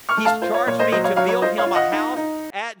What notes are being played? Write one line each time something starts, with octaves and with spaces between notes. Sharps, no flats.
C#6 F6
A3
F5 A5
F4 C5
C#5
A#2 C#5
C5 D#5
F#3 C5 D#5
C#5 F5
F#3 C#5 F5
C#5
F4 C5 D#5
C#5 F5
F4
D#5 F#5
D#4
D#4